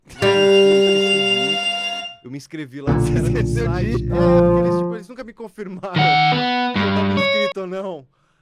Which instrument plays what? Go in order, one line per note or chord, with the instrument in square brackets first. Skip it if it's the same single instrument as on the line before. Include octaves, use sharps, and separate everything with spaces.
[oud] G3 [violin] F5 F7
[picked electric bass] B1 A#2 D3
[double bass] F3
[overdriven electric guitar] D#3 F#5
B3
G2
C#5